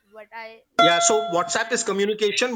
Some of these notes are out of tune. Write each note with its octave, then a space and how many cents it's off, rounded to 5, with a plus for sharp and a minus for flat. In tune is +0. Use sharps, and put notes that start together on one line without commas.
F5 -35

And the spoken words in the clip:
But I Yeah, so WhatsApp is communication.